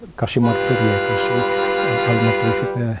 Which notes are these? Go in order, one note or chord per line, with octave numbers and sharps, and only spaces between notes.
G3 F4 B4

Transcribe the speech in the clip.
ca și mărturie, ca și al mărturisi pe